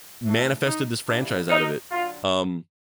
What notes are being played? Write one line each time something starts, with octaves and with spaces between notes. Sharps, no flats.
G2 E3 A3
D#4
G2 E3 G3 A#3 D4
D#4
D3 F#3 F4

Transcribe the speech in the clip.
manifested this franchise out of it. Um,